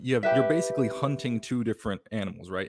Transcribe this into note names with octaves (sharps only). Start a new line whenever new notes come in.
G4 B4 E5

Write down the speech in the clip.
You have you're basically hunting two different animals, right?